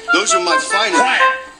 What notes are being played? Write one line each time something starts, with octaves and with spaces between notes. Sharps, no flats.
F5
E5
C5
A4
B4
C5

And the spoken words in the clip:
Those are my finest. Quiet!